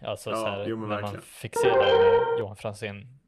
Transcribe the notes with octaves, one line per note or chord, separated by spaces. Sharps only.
A#4
G4
C5
G5
A#4